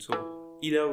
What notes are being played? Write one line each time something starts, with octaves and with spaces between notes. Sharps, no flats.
E3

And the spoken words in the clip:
So either